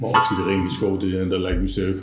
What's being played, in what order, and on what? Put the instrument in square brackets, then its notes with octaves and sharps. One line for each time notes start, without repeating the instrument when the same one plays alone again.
[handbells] A5 B5 C#6 D#6 F6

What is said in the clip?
Maar of die erin geschoten zijn, dat lijkt me stuk.